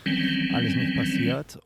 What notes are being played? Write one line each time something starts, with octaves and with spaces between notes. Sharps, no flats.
D#3 E3 F#3 G3 C4 C#4